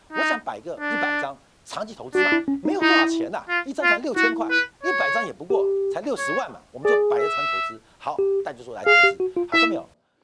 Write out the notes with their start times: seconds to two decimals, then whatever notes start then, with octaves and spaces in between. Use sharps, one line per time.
0.13 D#4
0.80 D4
2.15 D4 F#4
2.32 E4
2.48 C#4
2.65 D#4
2.81 D#4 E4
3.49 F4
3.82 F4
4.16 E4 F#4
4.50 B4
4.83 C#5
5.50 G4
6.18 C#5
6.85 G#4 D5
7.19 E5
8.19 G4
8.86 G#4 F5
9.03 G4
9.20 F#4
9.37 F4
9.53 E4 E5